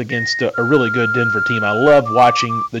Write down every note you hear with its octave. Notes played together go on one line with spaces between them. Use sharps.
A#6
F6
D6
D6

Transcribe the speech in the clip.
against a, a, really good Denver team. I love watching the